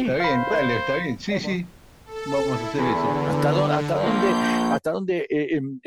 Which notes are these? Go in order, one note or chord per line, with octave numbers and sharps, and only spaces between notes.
C5 F5 B5
A4
E4
E2 D3
F3 A#3 G6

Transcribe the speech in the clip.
Está bien, dale, está bien, sí, sí. Vamos a hacer eso. ¿Hasta, dónde, hasta dónde, hasta dónde